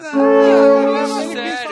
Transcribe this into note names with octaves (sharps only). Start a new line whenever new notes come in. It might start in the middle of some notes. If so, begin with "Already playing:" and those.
A3 C#4